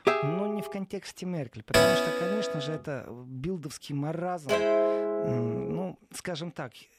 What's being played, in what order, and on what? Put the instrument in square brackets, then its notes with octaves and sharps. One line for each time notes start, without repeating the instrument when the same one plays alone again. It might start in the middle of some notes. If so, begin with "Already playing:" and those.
[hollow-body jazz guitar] G4 G#4 E5
[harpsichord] B3 C#4 E4 E5
[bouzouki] G#3 E4 C5 E5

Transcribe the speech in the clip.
но не в контексте Меркель, потому что, конечно же, это билдовский маразм. Ну, скажем так,